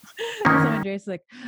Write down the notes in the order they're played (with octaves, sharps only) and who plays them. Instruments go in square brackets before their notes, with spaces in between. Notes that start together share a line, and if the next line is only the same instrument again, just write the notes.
[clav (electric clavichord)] D#3 A#3 C#4